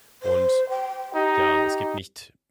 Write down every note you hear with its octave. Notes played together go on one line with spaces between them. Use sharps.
C5
G5
D#4 G4